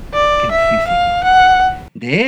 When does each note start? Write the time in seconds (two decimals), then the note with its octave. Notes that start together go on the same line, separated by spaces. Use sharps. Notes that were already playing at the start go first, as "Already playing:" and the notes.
0.14 D5
0.51 E5
0.87 F5
1.24 F#5